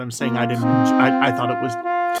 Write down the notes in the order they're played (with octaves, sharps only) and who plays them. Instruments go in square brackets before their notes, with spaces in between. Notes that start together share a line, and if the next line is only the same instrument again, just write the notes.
[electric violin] A#3 [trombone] F4
[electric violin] C4 [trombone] D#4
[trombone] F4
F4
F4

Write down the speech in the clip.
I'm saying I didn't enjoy. I, I thought it was